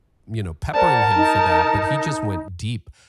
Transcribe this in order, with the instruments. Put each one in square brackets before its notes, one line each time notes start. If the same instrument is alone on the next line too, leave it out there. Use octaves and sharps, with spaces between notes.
[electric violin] A#4 A5 [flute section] C5 D5 F#5
[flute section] D#4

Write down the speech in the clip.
you know, peppering him for that, but he just went deep